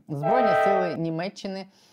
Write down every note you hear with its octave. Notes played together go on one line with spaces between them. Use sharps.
A4 D#5 E5 G5